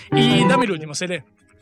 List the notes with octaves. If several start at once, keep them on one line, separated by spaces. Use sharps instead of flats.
D3 G4
E3
F#3 B4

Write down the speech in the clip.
Y Parece dame el último, Cele.